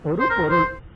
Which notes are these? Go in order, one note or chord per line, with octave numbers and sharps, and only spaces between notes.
C5
A#4
C5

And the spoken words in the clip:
ஒரு பொருள்.